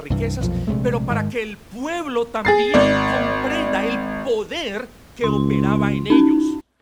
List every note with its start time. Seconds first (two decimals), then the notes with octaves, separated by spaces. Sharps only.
0.10 C2 G2 E3
0.41 B1 F2 A#2 F3
0.67 A#1 C3 G#3 A3
1.09 G#2 D#3 G#3
2.45 G#4 A6 C7
2.74 G#1 D5
5.24 C#2 C6
6.10 C#4 D#4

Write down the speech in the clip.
riquezas, pero para que el pueblo también comprenda el poder que operaba en ellos.